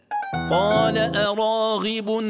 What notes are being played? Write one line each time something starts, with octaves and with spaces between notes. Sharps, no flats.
G#5
G5
E2 F#5
F5
C#3 E3 G3 C4 F#5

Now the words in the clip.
قال أراغب